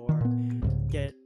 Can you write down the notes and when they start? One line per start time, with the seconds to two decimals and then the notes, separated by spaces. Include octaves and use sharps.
0.09 D#3
0.21 A#2 B3
0.62 C2 G#2 C#3